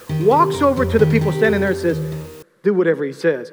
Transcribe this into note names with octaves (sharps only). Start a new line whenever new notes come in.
D#3 G4
F4
C3 G4
F2 A#4
F2 G4
D#3 G4
A#4
C3 G4
F2
F2
D#2
D#3